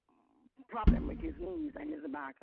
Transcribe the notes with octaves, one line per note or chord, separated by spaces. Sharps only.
A#3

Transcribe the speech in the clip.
problem with his knees and his back.